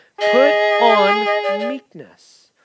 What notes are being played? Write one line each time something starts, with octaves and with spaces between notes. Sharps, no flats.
G#4 D#5
D#5
D5
D5